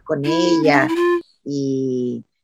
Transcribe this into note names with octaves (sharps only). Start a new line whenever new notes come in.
E4
C#4
D4
D#4
E4
F4